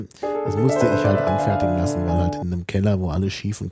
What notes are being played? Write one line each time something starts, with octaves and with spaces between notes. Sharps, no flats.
D4 G#4
A4
D3 A4
A4
D4 E5
C5
B4
D3 C5
D5
D3 E5
G#5
D3 F5
F5
D4
D3
D4 G#5